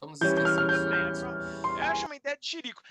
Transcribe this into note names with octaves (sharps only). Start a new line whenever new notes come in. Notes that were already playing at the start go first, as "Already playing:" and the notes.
E3 G3 C#4 G6
G6
F6
F6
G6
G6
C6
G#5